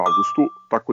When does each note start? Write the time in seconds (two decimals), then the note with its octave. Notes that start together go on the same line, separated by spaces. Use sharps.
0.06 D6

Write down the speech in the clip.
avgustu, tako